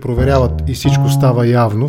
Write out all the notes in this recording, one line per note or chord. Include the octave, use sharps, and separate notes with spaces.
D#2
C#3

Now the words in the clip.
проверяват и всичко става явно,